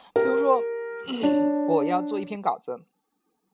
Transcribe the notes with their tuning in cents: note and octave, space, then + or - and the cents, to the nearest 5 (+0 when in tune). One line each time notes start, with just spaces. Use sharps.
G4 +0 A#4 +0
D4 +0 C#5 +5